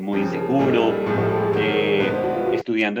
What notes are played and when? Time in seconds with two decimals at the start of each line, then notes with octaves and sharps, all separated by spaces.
0.12 C#3 F3 A#3 G4
0.36 G#4
0.59 A#2 G3 A#3 D#4 A4
0.71 G#4
0.83 A4
1.06 A2 F3 G#3 C4 G#4
1.18 A4
1.29 G4
1.41 G#4
1.53 D#3 F#3 A#3
2.00 B2 G#3 B3 D4 B4
2.11 C5
2.23 F#4
2.35 F4
2.46 F#4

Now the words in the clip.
muy inseguro. Eh, estudiando